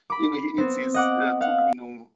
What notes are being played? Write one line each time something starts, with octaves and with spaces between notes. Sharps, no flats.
B5 D6
B3 C4
D#5 F#5 D6
F5 F#5